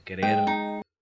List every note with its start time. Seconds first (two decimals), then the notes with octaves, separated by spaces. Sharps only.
0.22 G#3 G5
0.47 D#4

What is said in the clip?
querer